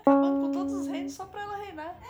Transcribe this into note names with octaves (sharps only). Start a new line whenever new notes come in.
C#4